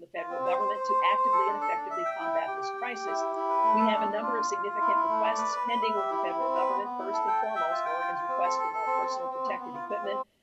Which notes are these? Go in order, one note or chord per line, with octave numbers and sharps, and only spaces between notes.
F4
C4
C5
C5
C5
C5
C5
C5
A4
D4
A4
D4
E5
G5
E4
G5
G4
G5
G5
G4
E4
G4
E4
B4
A3
A4
D4
D4
F4
F4
F4
F4
E4
E4
A3
D5
B4
B4
B4
E5
G4
E4
E4
C4
B4
B3
B3
E4
A4
G5
G5
E5
F4
G5
F4
F4
C4
A4
A4
A4
C4
C4
C4
C4
B3
B3
F4
F4
C4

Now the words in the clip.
the federal government to actively and effectively combat this crisis. We have a number of significant requests pending with the federal government. First and foremost, Oregon's request for more personal protective equipment